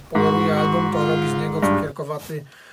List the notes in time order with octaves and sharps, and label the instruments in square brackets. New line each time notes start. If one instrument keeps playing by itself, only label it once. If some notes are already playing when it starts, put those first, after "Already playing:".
[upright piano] G#2 [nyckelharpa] F#4
[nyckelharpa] F#4
F4
[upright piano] G2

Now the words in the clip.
poleruje album, to robi z niego cukierkowaty